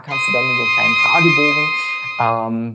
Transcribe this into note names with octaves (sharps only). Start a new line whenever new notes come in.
C6 D#6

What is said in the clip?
kannst du dann über einen kleinen Fragebogen ähm,